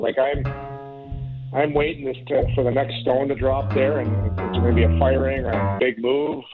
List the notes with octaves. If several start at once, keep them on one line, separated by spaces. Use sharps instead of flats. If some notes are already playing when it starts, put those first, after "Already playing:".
C3
C#3
C3
B2
A#2
A2
G#2
G2
G#2
G2
F2
F#2
F2
E2
F2
G2